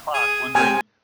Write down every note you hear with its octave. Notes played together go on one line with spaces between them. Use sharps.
G#4
C3 G#5